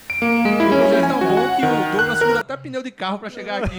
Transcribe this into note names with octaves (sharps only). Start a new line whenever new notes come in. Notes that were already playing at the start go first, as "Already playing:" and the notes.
D7
A#3
G#3
E4
C#4
G#5
F#4
F#5
D#3
F#6
A#4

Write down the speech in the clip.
E o Tom Zé é tão então. bom que o Douglas fura até pneu de carro pra chegar aqui.